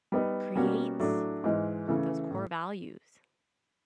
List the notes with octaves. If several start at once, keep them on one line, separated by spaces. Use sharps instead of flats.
G3 B3 D#4
B2 G3 A#3 C#4 F#4
A2 F#3 A3 D4
G#2 E3 G#3
C#3 E3 A3
A2